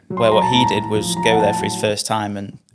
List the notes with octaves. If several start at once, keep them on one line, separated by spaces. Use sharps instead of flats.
F#3
C6
F#3 A#5
A5
A2 A#5
A#5
A2
F3
F3 A#5
A5
F#5
A2 A5
F#3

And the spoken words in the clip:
where what he did was go there for his first time and